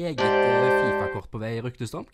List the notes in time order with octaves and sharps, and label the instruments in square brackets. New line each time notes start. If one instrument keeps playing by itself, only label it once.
[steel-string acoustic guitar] G#2 D5 [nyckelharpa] G4 [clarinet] C5 [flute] A5